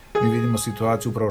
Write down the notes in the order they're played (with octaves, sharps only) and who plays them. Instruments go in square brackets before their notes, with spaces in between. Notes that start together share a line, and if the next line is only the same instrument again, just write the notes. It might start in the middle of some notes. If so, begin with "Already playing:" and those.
[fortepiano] G#4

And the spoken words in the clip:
mi vidimo situaciju, upravo